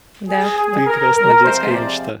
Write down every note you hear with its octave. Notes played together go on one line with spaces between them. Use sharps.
G#4
G#4
A#4
A#4
F2 C3 F3 G#3 C5
D5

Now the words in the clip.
Да. вот- Прекрасная вот детская такая мечта.